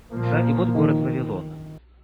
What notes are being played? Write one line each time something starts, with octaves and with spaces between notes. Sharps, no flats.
A#2 F3 A#3
D#3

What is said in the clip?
да, и вот город Вавилон.